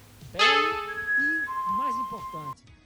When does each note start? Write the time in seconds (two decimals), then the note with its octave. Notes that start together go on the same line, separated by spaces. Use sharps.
0.39 G#4 A4 A5
0.88 G#6
1.47 C6